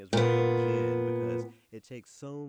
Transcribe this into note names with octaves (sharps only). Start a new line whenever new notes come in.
A#2 B3